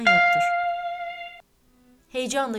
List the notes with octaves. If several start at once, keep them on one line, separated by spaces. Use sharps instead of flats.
F5